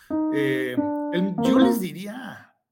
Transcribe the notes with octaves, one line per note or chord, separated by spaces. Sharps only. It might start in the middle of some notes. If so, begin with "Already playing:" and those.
D#4
D4
A#3
C4
C4
A#3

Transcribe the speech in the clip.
Eh, yo les diría,